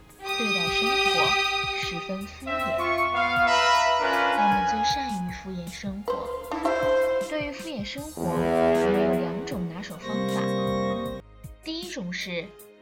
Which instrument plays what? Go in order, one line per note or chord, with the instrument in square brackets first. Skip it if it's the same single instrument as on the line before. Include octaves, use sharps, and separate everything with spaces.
[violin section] G4 D#6
[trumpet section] C4 E5
F4 C#6
B3 F5
B4 E5 F5 A#5 B5
C#4 D4 F4 A#4 B4
G#5
[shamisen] B4 C5
[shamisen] D4 [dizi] E4
[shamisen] E4 G4 E5 [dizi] C5
[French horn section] E2
[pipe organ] C3 G3 A#3 C5 C#6 A#6